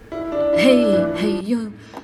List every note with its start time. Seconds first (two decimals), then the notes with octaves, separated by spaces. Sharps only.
0.12 E4
0.32 D4
0.53 E4
0.73 D4
0.93 E3
1.15 F3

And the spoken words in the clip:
嘿嘿哟，